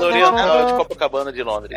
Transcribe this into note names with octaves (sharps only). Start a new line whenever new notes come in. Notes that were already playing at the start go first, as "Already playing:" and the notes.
A#3
F#4
A#3
F#3
B3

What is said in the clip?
Londres, oriental né? de Copacabana de Londres.